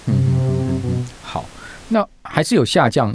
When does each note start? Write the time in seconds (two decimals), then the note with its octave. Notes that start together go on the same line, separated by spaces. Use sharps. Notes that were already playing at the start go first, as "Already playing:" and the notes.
0.11 C3
0.84 B2